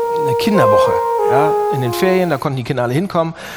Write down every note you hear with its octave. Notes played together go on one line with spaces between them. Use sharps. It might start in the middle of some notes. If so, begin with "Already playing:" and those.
Already playing: A#4
C5
A#4
G#4
F4